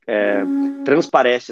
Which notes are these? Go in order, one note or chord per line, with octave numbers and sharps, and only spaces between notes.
B3
F#4
C#4